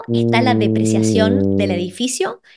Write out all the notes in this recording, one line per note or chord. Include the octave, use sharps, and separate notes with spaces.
A#2
A2
G2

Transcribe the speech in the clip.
está la depreciación del edificio